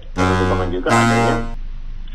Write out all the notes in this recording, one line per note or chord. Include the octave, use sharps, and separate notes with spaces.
F#2
A#2